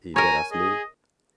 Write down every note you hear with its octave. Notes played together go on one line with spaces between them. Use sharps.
A#4 C#5 G#5 A#5
G#4 D#5